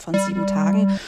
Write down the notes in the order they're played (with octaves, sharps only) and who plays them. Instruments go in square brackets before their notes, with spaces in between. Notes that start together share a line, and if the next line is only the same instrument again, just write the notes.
[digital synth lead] G3